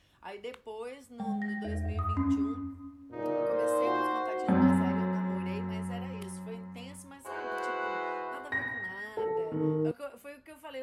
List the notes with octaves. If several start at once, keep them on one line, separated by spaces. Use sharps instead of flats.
G#3
A#6
E2
F#2
D#6
C#4
G1 A#2 C#3 D#4
D#4 C5
F#4
F#2 C4
G#3 E4 F#4 B4 C5
A#6
A4
D#3